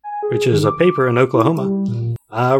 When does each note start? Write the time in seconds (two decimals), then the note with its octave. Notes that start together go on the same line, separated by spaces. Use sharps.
0.03 G#5
0.23 G#4
0.52 D#3
0.64 D6
1.34 E4
1.56 G3
1.88 A#2